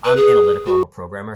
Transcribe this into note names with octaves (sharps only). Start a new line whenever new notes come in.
B4
G#4
F#4